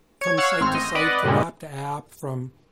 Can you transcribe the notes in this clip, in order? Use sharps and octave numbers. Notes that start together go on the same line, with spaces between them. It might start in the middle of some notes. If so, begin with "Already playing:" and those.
C#5 G#6
C#5 F5 F#5 C#6 E6 G#6
A1 C4 F6
D#5
B4 D5 D#5 F#5
G2 A#2 C#3 G3 G#3